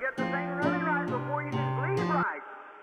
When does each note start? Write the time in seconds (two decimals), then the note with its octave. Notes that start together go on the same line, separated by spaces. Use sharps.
0.18 F3 C4
0.62 F3 D4
1.08 C3
1.52 C3
1.97 F3